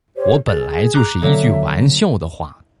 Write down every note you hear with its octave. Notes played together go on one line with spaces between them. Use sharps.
G4 C5 C#5
G#4 A6
A#5 D6 F#6
D3 F#3 A#3 E5